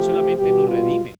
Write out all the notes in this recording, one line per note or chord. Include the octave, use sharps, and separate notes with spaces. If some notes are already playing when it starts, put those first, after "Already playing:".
Already playing: C3 F3 A3 G4
B2 G3 G4
F4